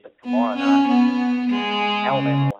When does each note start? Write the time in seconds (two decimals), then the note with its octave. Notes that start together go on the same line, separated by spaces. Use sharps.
0.25 B3
0.56 C#4
0.88 B3
1.50 G#3
2.12 C#3